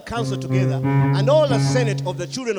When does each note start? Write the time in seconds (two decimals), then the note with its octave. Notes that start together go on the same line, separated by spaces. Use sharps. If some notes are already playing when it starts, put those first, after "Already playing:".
0.16 C3
0.50 C3
0.83 C#3
1.49 C#3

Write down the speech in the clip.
council together and all the senate of the children